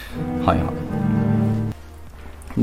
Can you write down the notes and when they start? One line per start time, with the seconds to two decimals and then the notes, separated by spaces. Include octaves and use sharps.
0.13 F1 D#3 B3
0.89 A2 D3 D#3 G3 A3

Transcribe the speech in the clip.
はいはい。